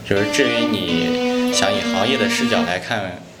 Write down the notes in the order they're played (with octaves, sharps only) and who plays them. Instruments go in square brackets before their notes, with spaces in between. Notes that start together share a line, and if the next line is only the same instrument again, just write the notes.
[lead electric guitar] D4
B3
D5
A#3